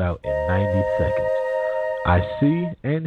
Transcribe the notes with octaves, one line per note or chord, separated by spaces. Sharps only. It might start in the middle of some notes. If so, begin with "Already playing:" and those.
C5 D#5 A#5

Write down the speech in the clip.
out in 90 seconds. I see and